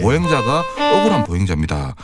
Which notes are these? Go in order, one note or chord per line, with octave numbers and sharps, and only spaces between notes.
C5
D4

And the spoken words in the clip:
보행자가 억울한 보행자입니다.